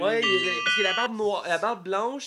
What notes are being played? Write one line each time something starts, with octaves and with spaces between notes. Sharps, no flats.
D6 B6 F7 G7
D#7
F#6 B6 D#7 G7
F#7